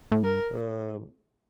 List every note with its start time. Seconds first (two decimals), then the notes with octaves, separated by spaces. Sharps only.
0.12 A2
0.23 G2 A#4